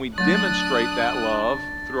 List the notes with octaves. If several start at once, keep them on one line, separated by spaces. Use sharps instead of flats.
F#3 A3 D4 D#6 F#6 A6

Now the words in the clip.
we demonstrate that love through